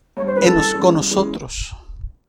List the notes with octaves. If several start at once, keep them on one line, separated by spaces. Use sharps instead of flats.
G2 C#5
C5
E3 G#3 C#4 B4
A4
G2
E3 G#3 C#4
G2
E3 G#3 C#4